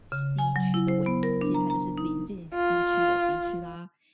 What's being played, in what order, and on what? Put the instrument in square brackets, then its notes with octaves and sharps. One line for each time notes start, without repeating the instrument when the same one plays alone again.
[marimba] C#3
G#5
F#3
E4
C5
B3
A#4
D4
A#5
A#5
D#4
[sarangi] F4